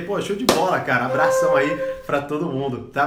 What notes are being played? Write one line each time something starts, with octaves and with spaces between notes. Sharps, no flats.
C5